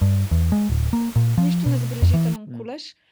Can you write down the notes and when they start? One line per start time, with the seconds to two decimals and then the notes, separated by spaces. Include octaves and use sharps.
0.02 G2
0.31 E2
0.52 G#3
0.70 D1
0.93 A#3
1.16 A#2
1.38 F3
1.66 B2
2.02 F2
2.14 E3